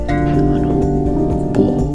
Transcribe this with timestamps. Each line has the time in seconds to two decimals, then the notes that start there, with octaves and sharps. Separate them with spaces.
0.14 F#3
0.35 B3 D#4 G4
0.55 F#3
0.74 B3 D#4 G4
0.95 F#3
1.15 B3 D#4 G4
1.35 F#3
1.55 B3 D#4 G4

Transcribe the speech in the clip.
あの某